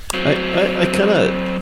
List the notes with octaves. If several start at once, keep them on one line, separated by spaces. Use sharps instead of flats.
F#3 C4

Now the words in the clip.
I, I, I kind of